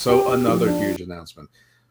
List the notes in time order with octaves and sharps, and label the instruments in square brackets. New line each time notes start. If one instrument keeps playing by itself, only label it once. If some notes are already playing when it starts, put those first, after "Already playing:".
[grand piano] G4
G4
F3
D4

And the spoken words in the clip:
So another huge announcement.